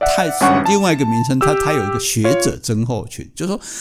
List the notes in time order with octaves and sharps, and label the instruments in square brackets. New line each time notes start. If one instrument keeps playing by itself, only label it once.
[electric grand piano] D5 E5 F#5
G#1 G2 C#4 F#5 C#6
A5
G4 E6
F4 C#5